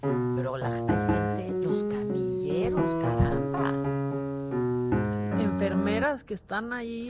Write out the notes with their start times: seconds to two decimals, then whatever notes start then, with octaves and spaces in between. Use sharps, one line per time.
0.03 C#3
0.08 B2
0.61 A#2
0.89 G#2
1.09 G#2
1.49 F#3
1.69 G#3
2.09 F#3
2.50 F#3
2.77 E3
3.03 A#2
3.31 C#3
3.57 C#3
3.84 C#3
4.11 C#3
4.51 B2
4.92 G#2
5.32 F#2
5.72 F#2